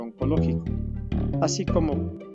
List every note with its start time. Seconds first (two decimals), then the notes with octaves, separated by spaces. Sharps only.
0.22 A1
0.37 E2
0.66 D1
1.12 D1
1.33 C#3
1.67 D#1
1.92 F2